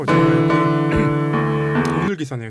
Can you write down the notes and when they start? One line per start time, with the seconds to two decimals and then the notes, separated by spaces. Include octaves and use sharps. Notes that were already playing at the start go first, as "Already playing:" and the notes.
0.08 D3 E3
0.50 D3
0.92 D3
1.33 D2
1.75 E2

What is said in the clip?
어젠가요? 네. 그 오늘 기사네요.